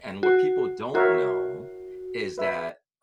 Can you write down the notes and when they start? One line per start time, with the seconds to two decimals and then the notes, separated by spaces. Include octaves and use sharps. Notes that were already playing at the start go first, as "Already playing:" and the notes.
0.23 F#4
0.94 E4 F#4 A#4 C#5 E5
2.38 B4 E5 B5